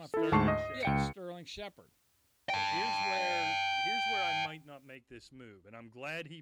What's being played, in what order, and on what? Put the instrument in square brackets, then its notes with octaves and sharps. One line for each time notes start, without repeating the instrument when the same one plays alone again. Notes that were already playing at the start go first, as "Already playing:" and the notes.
[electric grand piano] E4 A4
D2 G#2 A5 C#6 C7
D#5
C#2 G5 C#7
[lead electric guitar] G5 A5